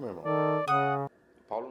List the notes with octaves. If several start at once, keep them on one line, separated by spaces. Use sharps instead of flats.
D#3 A4 D5
C#3 F#5 D#6